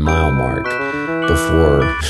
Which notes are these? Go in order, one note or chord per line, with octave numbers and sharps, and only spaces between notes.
G2 B5 E6 G6 D7
G2
B2
A2
B2 C#6 F#6 B6 E7
C#3
D3
E3
D6 F#6 C#7 F#7
E3 B5 D6 A6 D7 F#7